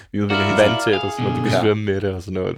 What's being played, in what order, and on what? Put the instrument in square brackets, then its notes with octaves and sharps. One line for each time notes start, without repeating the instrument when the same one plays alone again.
[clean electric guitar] E4 F#4 [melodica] A#4 D5 F5
[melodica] G#4 [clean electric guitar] F5
[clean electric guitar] B2 D3